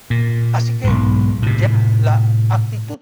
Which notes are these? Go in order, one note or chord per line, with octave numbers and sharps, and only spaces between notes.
A#2
B1 G#2
A2 C3